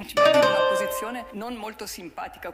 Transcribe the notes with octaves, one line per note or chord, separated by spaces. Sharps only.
D5
D#4
D4
C5